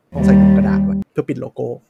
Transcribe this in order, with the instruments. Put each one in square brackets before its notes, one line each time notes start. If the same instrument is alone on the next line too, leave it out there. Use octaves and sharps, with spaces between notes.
[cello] D#2 G3